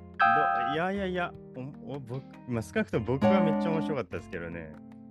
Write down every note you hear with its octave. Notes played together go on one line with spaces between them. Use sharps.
F5 G5 D#6 E6 G6 G#6
G#3 D4 C#5 F#5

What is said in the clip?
どいやいやいや、おお僕、まあ、少なくとも僕はめっちゃ面白かったですけどね。